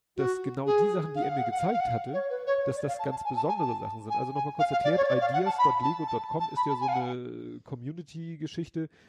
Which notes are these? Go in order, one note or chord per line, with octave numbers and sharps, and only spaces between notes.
F#4
G#4
F5
F#5
F5
F#5
F5
F#5
F5
F#5
F5
F#5
F5
C#5
B4
C#5
C#5
D5
F5
A5
A5
G#5
A5
G#5
A5
G#5
G#5
F5
F5
D5
C#5
D5
F5
F#5
A5
B5
A5
A5
A5
B5
A5
G#5
F5
F#5